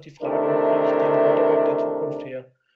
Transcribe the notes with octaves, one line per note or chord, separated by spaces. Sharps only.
C3 D#3 A3 D4 E4 A#4